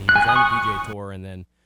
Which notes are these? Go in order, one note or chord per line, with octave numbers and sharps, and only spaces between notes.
F#6
G#5
F#6
D#6
C#6